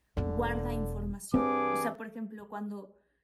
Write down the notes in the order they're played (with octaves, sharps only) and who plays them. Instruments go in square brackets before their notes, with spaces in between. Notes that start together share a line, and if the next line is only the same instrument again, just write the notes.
[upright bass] E1 B2 [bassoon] D3
[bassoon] G2 [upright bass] E3 [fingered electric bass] C4 [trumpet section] G#4 D6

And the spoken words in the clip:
guarda información. O sea, por ejemplo, cuando,